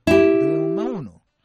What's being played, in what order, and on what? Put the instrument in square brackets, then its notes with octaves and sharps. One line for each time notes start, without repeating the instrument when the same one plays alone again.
[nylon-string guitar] E4 G4